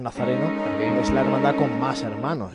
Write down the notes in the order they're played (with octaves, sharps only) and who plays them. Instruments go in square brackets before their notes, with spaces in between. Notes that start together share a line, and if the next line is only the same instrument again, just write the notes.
[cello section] G#3 C#4 D#4 A4 A#4